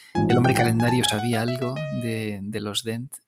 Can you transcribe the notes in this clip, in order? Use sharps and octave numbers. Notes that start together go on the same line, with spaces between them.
A1 G#2 F3 G#5
F#5
G5
G5
F#5
G#5
A5
G#5
F#5
F5
E5
E5
D#5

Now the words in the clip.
el hombre calendario sabía algo de, de los Dent,